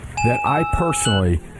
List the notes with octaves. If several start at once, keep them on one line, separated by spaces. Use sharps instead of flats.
G#5 E7
E6
E6
F#6 F#7